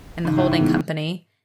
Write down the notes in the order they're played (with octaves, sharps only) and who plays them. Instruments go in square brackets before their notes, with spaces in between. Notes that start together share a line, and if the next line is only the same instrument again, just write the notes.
[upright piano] G#2 [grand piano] C#3
[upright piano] A2
G#2
[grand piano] E3 G#3 B3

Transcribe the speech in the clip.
and the holding company,